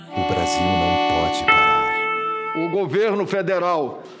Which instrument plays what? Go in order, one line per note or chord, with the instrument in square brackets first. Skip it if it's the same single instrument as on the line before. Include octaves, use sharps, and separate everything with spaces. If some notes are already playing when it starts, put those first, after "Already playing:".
[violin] D4 F#4
[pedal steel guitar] A4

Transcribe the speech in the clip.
o Brasil não pode parar. O governo federal,